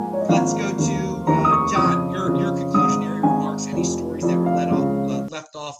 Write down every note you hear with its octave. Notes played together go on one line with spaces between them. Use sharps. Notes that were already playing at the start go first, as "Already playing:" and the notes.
Already playing: G#2 F3 A#3 G#5
C#5
D#5
G#1 G#2 F3 A#3 F5
F1 D#2 D#3 A#3
F1 D#2 D#3 A#3 A#5
D#6
C#6
F2 C#3 F3 D#6
F2 C#3 F3
G#1 G#2 G#3 D#6
G#1 G#2 G#3 G#5
F1 F2 F3
F1 F2 F3
F5
C#2 C#3 F3 G#3